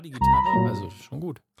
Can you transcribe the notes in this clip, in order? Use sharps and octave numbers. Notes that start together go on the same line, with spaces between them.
C2 A#5
B5
A#5
A#2 F#3 A#3